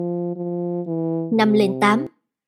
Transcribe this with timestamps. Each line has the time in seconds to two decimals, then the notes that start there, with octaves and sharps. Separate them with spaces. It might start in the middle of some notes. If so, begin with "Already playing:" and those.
Already playing: F3
0.36 F3
0.87 E3
1.37 C3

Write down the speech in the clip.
Năm lên tám,